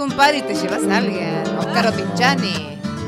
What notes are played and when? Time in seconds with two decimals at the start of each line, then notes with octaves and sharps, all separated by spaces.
0.18 C3 G4
0.50 D#4
0.81 A2 G3
1.12 D#3
1.44 G3
2.07 G2 F3